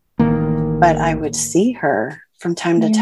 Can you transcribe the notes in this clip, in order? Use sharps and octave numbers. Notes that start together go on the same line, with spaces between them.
A1 D#3 A#3